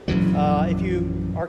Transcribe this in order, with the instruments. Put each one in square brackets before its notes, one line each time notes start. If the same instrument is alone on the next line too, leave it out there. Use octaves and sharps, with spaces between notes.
[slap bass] A#1 F#2 E3 F#3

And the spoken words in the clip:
Uh, if you are